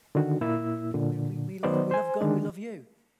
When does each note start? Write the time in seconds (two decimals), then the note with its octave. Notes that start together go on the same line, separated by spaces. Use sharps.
0.15 D3 D#3 F#4
0.41 A#2 A#3 E4 E6
0.94 A#2 D3
1.63 D#3 F#3 B3 C5 D5 D#5
1.91 C5 G#5
2.21 D3 D#3 G#3 D4